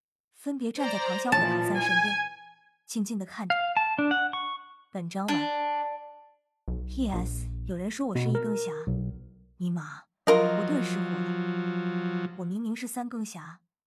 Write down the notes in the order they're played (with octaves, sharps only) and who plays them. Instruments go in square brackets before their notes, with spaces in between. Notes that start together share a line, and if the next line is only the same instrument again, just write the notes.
[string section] C5 D5 A#5
[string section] A#2 E3 F3 [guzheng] A5
[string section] G#5
[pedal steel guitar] F5
A5
D4
F#5
C#6
[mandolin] D4
[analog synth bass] B1
A#1
[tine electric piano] B2
A#4
B1
[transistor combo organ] F3 F#3 [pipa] F4 A#4 D#5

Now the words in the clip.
分别站在唐潇和唐三身边，静静的看着。本章完。P.S. 有人说我是一更侠，尼玛！我顿时火了。我明明是三更侠，